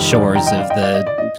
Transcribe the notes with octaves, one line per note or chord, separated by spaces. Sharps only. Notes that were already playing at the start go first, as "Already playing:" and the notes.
Already playing: F1 F2 D#3 G3
D5
G5 A#5
D#5 G5
D5 F5
D#5 G5
D5 F5
D#5
D5
D#5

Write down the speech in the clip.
shores of the